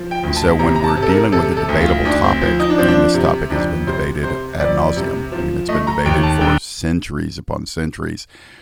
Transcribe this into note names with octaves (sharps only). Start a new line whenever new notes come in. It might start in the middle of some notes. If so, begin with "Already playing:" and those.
Already playing: F3
G5
D2
A5
C3 A#5
A#5
A5
C3
A4
A#4
C3 A4
A4
D2
F4
D2 D4
C4
F3
D#4
D4
F3 C4
D4
C3
F2 D4
C3 C5
C3 C5
F2 D5
C3
F3
A3 D#5
A#5
D#2 G5
A5
D3 G5